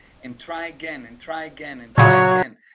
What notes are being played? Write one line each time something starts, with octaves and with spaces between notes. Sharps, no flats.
A#2 C#3 F#3 C#5